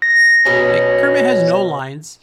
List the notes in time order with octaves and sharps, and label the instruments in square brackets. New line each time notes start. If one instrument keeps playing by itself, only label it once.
[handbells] A#6
[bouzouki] B2 C#4